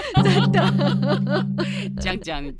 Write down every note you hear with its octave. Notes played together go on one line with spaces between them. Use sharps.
C#3 F#3 G3